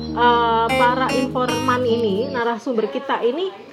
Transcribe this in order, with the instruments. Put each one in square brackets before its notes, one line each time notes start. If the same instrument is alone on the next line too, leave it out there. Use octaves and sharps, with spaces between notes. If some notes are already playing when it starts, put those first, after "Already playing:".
Already playing: [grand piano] D#2
D#4
G#3
D#3
[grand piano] D#2 [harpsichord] C4
[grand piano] D#4
[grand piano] G#3 [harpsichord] C#4
[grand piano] D#3
[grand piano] G#2 [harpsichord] D#4
[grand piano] G#2
A3
F#3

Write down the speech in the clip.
uh, para informan ini, narasumber kita ini